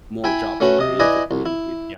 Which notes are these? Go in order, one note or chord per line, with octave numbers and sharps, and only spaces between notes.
E4 G5 G#5 B5
A3 C#4 F#4 B4
C3 D#5
E4 B4 D5 D#5 G#5 A#5
C2
E4